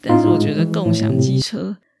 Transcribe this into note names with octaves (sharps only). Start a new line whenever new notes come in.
A2 D#4 F4
G#3
E3
A2
C3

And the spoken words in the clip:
但是我觉得共享机车